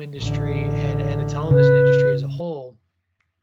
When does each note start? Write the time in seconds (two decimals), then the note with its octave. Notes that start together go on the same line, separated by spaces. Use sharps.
0.18 A1 D3
1.51 C#3 B4